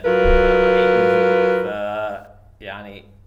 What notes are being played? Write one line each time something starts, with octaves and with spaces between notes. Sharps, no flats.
F#3 F4 A#4 B4